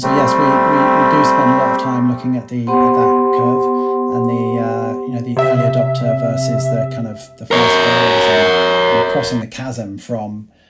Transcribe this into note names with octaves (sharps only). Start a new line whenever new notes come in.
G3 A3 C4
B3 G4 C5 F#5 C6
C3 E5
A#4 C#5